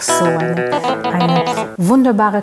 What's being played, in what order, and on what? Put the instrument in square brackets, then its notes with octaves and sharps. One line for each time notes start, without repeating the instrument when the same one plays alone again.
[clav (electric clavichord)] B2 E4
B2
B2
B2
E3 D4
B3
A2 C4
E3 B3
E3 B3
C4
E3 B3
B3
A2 A3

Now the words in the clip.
so eine, eine wunderbare